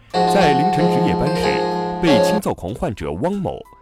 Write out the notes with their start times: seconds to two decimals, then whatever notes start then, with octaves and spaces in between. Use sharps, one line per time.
0.14 G#2 F3 G#3 F#4
0.27 F4
0.41 F#4
0.79 G#2 F3 G#3
1.27 C5
1.35 A#4
1.43 G#2 F3 G#3 G#4
2.07 G#2 F3 G#3 C#4 C#5